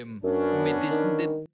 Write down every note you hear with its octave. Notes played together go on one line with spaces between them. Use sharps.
F#2 B3 C#4 D4
D#3